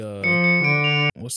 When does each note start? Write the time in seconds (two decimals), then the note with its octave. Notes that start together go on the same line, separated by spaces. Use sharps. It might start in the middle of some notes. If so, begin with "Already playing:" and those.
0.23 F3 C#7
0.44 C#7
0.64 D3 D7
0.84 F7